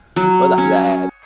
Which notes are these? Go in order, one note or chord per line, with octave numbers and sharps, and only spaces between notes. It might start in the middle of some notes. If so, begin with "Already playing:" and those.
F#3
C#4